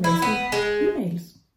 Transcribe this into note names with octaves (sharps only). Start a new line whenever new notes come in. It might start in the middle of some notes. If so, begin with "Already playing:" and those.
E4
B3
G#3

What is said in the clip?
masse e-mails